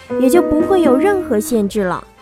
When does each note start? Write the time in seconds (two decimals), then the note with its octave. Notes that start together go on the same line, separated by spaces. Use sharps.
0.10 B3
0.35 D#4
0.60 D#4
0.85 D#4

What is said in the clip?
也就不会有任何限制了。